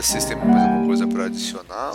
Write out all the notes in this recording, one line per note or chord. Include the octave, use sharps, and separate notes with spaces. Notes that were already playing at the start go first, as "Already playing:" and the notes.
Already playing: A#5
C3 D#3 G#3 C#4
C3 E3 G3 A#3
F#5
G5
G#5